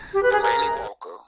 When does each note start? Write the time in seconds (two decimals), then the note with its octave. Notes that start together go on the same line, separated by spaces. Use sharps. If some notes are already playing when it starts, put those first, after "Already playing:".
0.13 G4
0.22 B4
0.32 G#4
0.41 A#4